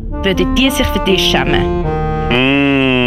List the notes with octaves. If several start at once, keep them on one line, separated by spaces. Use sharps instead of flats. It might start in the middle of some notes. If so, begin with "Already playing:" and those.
D4
C4
C4
D4
F3
F3
D#3